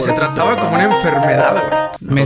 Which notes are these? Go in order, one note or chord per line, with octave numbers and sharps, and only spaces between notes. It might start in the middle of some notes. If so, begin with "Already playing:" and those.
Already playing: D#5
D#4
D#4
A#4 F5
F4
C4
A#4
A#4 G5
F5
D#3 D#5
D5
D#4 C5
D#4
D#4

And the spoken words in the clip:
se trataba como una enfermedad, güey. Me